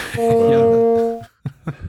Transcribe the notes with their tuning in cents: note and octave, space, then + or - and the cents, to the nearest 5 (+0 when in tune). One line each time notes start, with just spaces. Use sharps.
A#3 -25